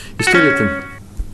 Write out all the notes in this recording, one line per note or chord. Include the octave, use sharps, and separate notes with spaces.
A4
F#4
C#4